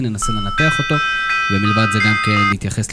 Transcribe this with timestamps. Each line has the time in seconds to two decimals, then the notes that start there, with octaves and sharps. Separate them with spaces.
0.22 E6
0.58 G6 B6 D#7
0.94 E6
1.29 G6 B6 D#7
1.65 D#6
2.00 G6 C7
2.37 D#6